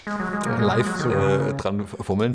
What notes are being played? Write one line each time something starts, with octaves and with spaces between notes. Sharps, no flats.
G#3
F#3
G#3
A#3
G#3
G#3
F#3
D#3
C#3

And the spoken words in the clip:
Äh, Live so. äh, dran fummeln.